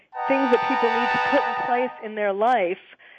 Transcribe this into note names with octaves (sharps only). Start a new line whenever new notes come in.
B4 D#5 F#5 G5 A5 A#5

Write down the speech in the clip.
things that people need to put in place in their life